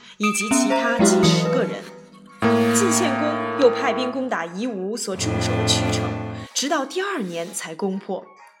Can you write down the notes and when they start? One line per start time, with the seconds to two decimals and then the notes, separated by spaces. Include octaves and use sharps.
0.23 D#6 D7 E7
0.51 B3 C#4 E5
0.70 C5 E5 A#5
0.99 F#3 G#3 E4 F#4 G4
1.23 E3 F#3 D#6 C#7
1.45 B4
2.42 A2 A#3
5.17 F2 A2 D4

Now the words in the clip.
以及其他几十个人。晋献公又派兵攻打夷吾所驻守的曲城，直到第二年才攻破。